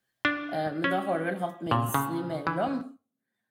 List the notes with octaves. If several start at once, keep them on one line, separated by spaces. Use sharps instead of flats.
D4
C#4
A#2
C#3
E3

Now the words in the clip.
Men da har du vel hatt mensen imellom.